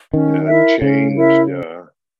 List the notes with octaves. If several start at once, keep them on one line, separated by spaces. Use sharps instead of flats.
D#3 C#4
E4 A#4 E5
C#3 C#4
E4 A#4 E5